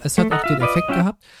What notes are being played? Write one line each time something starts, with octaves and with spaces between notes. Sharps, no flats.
A3
A4 D#5 F#5 A#5
F4 E5
F4 B4 D5 D#5
D#5
F#3 C#4 F4 E5 G5